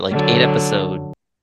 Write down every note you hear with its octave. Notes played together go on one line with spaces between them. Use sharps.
D3 F#3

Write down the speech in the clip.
Like eight episode